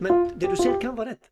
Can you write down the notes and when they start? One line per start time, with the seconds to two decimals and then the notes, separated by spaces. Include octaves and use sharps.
0.10 F4
0.44 G4
0.59 F4
0.67 G4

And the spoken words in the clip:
Men det du ser kan vara rätt.